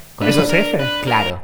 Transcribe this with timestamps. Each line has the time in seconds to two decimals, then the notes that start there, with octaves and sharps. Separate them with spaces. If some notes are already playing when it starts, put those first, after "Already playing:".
0.21 D4 B4
0.49 A#4
0.79 B4
1.07 A#4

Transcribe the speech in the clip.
Con ¿Eso, eso- es F? Claro.